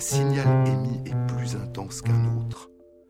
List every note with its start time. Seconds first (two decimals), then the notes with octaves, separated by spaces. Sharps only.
0.12 C#3
0.44 C3
1.08 B2
2.04 A#2